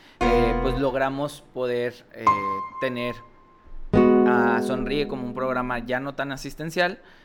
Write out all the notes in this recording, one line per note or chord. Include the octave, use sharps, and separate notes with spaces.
E1 A#3 B3 F4
C6
G#3 B3 F#4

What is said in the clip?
eh, pues logramos poder eh, tener a Sonríe como un programa ya no tan asistencial